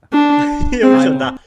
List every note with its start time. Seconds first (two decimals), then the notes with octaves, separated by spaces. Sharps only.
0.13 D4
0.83 C4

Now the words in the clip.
e ușor, mă, da.